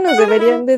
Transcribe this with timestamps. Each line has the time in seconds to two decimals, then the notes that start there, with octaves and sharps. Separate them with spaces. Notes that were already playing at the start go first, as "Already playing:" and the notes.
0.08 F#5
0.18 G#4
0.28 A#4
0.39 E4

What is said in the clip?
nos deberían de